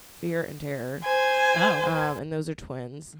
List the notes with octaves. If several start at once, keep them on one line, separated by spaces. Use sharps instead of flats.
C5 G#5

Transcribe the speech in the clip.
fear and terror. Oh. Um and those are twins.